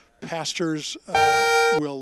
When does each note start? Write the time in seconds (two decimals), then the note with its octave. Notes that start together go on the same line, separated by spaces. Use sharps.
1.15 A#4 G5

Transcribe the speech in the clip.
pastors uh, will